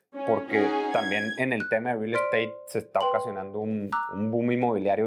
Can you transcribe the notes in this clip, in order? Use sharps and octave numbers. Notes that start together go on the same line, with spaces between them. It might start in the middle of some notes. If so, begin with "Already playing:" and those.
C#4
C#4 D#4 F#4 G#4
G#6
F#6
C5 D5 C6 F6 B6 D7
B4 G5 C6 F#7
A#5 D6 E6 F#6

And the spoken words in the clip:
porque también en el tema de real estate se está ocasionando un, un boom inmobiliario